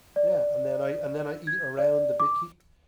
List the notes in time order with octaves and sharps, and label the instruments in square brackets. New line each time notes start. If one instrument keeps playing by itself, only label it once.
[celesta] D5
G#6
D5
D6